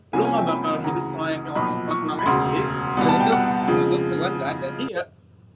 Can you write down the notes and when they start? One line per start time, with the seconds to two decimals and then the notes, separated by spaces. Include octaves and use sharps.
0.13 C2 C3 F3 A#3 C#4 G#5
0.25 G#5
0.37 G5
0.48 B5
0.84 D2 C#3 E3 A#5
1.55 B1 A#2 F3 B5
1.91 C#6
2.19 B5
2.26 E1 D2 C#3 C6
2.97 C2 B2 G3 B3
3.09 A5
3.20 G5
3.32 F#5
3.68 F2 C#3 F3 G#3